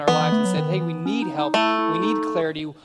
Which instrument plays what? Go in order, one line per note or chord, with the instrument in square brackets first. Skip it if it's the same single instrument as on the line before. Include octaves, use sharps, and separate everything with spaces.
[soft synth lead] E3 [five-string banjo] B3
[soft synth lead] E3
A3
F#3
D#3
E3
C#4
D#4
D#4
[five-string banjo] A3 [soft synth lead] E4
[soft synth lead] E4
D#4